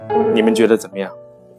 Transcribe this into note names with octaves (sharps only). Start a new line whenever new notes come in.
G#4
A#3
A3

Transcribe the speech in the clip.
你们觉得怎么样？